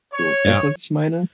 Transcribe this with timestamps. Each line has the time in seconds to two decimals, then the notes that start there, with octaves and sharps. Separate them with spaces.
0.13 C#5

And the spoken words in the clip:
So, ja. weißt du, was ich meine?